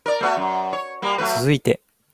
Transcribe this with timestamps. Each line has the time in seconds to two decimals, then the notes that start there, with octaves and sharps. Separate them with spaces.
0.06 A#4 D5
0.21 A3 B3 F#4
0.37 F#2
0.73 C#5
1.02 G3 A#3
1.18 F#3 A3 B4